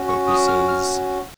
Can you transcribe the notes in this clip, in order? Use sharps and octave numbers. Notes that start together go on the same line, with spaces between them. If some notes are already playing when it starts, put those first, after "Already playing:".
Already playing: C#4 F#4
C#6
D#6
F6
F6